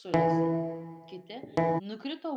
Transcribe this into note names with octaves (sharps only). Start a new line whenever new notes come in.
E3
E3